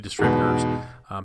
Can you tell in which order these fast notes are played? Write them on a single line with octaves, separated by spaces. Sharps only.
G#2 E2 B2